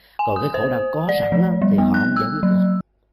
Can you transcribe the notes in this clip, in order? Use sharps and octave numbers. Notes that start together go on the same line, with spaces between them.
G#5
D#6
C5
D5
F3
G3
B3
F#6
E6
F#3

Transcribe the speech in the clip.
Còn cái khổ đau có sẵn đó, thì họ không giải quyết được.